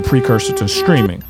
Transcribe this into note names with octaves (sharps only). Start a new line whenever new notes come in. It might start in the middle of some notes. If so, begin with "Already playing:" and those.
Already playing: G4
G4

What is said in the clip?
precursor to streaming,